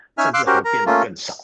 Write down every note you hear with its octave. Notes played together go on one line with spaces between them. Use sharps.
C#4 D#4 C#5 E5 G#5 F6
F5 C6 D6 E6 F#6
C#4 F#4 G4 A#4 C5
A#4 A#5
A3 A#3 C#4 F4